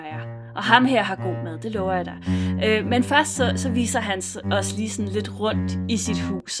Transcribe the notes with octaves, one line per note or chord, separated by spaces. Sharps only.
A#2
B2
A#2
F2
F#2
G2
F#2
G2
G2
F#2
F2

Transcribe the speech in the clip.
jeg. Og ham her har god mad, det lover jeg dig. Øh, men først så, så viser han os lige sådan lidt rundt i sit hus,